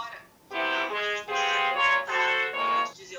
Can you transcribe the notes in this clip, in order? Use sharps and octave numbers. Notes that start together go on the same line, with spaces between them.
D2 C3 B3 C4 E4 G4
G#3 G#4
B3 C4 F4 G4 G#4
A#2 F#3 F4 C#5
F#4 A4 C5
F2 A2 G#3 A#3 C#5